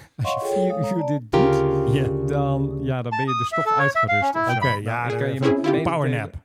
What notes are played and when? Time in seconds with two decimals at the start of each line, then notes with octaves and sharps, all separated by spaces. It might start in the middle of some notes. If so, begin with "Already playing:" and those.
0.24 C#5 D#5 F5 F#5 C6 C#6
0.41 F4 G#4 A4 C#5 G5
0.68 G#3 A4 C#5 F5 D#6
0.84 A#5
0.99 D5 A5
1.33 D2 C#3 F4 G4 A#4
3.12 A5
3.28 D#6
3.52 E5
3.66 A4
3.79 C#5
3.95 E5
4.08 F5
4.22 C#4
4.34 E4
4.49 G5
4.62 B5
5.10 G#4
5.42 C4 C#4 E4 G#4
5.64 E4 F4 G4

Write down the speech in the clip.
als je vier uur dit doet, Ja. dan, ja, dan ben je dus toch uitgerust of zo. Oké, ja, ik kan, je powernap.